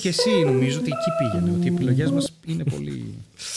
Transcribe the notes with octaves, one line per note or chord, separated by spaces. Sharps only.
B4
G4
B3
E5
F3
C3
C#4